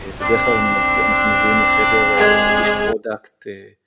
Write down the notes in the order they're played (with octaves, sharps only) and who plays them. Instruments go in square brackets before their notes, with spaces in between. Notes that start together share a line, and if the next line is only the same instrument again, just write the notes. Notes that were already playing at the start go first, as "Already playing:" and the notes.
[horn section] C4 D4
[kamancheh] G#3 G#4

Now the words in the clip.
בדרך כלל מביא, אנחנו מביאים לחדר איש product